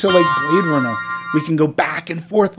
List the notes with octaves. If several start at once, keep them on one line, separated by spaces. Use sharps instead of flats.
C6 D6 F6 A#6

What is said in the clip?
So like Blade Runner, we can go back and forth.